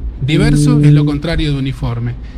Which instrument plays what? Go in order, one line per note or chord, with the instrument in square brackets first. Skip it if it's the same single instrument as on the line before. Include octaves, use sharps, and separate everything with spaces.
[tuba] D3